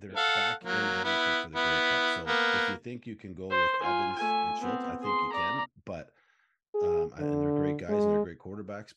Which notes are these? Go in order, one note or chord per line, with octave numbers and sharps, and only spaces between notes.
A4 F5 F#5
F#3 A#3
B3 E4
B3 E4
A#3 B3
C5
F4 G#5
A3 G#5
B3 C4
G#4 C6
D5 A#5
G#4
D3
G#3